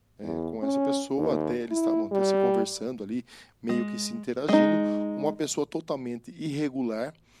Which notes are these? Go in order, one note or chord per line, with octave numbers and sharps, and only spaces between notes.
E2
C#4
D#2
E4
G3
G#3
G#3 D#4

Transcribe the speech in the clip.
é, com essa pessoa, até eles estavam até se conversando ali, meio que se interagindo, uma pessoa totalmente irregular,